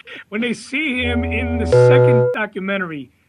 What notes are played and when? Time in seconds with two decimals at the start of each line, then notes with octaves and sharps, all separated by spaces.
0.95 E2
1.72 B2 B4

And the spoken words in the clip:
when they see him in the second documentary,